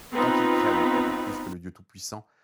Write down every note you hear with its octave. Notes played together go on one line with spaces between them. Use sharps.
B3 C4 D#4 F4 B4